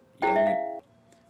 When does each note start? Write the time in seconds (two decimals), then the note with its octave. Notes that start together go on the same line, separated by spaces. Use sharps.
0.22 C#4 E4 G#4 C5 G5
0.36 E5
0.47 F5